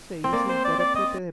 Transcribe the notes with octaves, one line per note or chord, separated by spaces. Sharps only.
C4
A#3 D5
C5
D5
D5
D#5